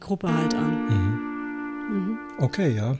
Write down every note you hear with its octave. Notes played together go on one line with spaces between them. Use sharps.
A#3 D4 F4 A4